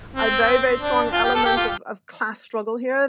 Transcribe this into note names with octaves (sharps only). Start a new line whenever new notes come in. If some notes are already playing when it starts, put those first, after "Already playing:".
C4
D4
F4
G4
A4
G4
F4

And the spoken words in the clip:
a very, very strong element of, of class struggle here.